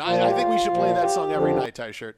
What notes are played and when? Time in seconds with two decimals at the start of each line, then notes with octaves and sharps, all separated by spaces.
0.05 A#2 F3 F4
0.21 F4
0.30 G4
0.37 F4
0.70 A#2 F3
1.02 G4
1.34 F2 D3 F3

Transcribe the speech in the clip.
I, I think we should play that song every night, Tie Shirt.